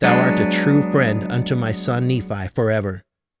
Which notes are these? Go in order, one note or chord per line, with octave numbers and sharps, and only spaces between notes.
F#3 G#3 B3 D4